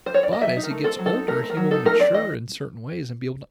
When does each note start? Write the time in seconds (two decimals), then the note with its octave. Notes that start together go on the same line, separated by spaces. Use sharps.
0.06 C5
0.14 C#5
0.23 D5
0.32 D#5
0.41 F#3 E5
0.56 D#4
0.63 A#4
0.70 A3
0.84 C4 A4
0.99 F#3
1.06 A4
1.13 D#4
1.28 A3 A#4
1.43 C4
1.50 A#4
1.57 F#3
1.71 D#4 A4
1.85 A3 A#4
2.00 C4 D5
2.14 E3 D#5